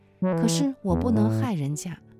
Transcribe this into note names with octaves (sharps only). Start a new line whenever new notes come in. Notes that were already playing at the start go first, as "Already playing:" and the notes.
F#3
E3
E2
F#2
A2